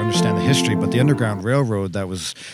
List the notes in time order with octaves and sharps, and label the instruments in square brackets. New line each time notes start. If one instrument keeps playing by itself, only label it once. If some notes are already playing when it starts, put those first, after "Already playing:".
Already playing: [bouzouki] F4
[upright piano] F3 A3
C3
F3 A3
G2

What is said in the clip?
understand the history, but the Underground Railroad that was